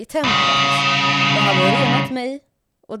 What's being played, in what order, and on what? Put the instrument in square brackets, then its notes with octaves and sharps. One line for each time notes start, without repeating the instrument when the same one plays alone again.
[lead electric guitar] C2 C#3